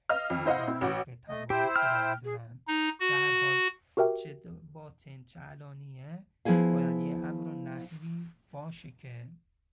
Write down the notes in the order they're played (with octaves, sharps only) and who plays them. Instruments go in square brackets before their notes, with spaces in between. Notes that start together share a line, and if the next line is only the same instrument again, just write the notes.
[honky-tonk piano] D#5 F5 F6
F2
E4 C5 D#5 F5 F#5
C4 E4
A1 F#4 D6
[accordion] A3 D#5
[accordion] E4 C5 E6 [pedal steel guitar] G4 [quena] G5
[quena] G5 [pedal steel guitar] F6
[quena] G#4
[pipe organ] D#4
F#4
[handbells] F#4 G4 A#4 E5 G5
[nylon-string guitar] F3 B3 E4 G#4 F5